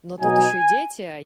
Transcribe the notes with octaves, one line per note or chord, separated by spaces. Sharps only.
B2 F#3 D#4 G#5